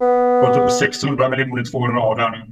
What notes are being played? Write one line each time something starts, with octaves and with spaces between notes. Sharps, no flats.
B3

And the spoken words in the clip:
Gått upp på 600 miljoner två år i rad